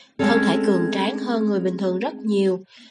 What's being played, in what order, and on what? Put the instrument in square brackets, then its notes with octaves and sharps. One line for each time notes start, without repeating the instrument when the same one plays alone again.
[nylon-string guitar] G#3 A3 C4 C#4 A4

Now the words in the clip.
thân thể cường tráng hơn người bình thường rất nhiều,